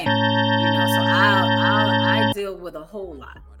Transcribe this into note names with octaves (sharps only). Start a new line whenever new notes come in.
A2 C#4 A5 A#5 G6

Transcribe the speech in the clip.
am, you know. So I'll I'll I deal with a whole lot,